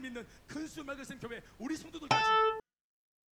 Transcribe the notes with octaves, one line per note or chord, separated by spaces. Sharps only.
A4